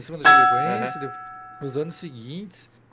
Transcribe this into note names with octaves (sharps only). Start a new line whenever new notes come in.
F#5 E6 G#6